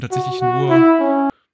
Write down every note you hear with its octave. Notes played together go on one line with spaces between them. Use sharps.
F#4
F#4
E4
C#4